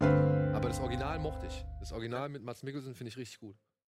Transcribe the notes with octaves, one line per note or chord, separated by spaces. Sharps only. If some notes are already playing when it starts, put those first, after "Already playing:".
G1 D2 D3 C4 B4 F5